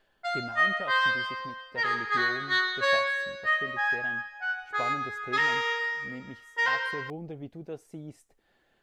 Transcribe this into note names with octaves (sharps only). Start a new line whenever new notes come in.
F5
D#5
C5
A#4
G#4
G#4
F#4
F#4
C#5
D#5
G#5
F#5
G#4
G#4
A#4
A#4
C5